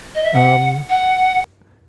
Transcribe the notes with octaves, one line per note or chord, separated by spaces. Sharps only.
D#5
E5
F#5
F#5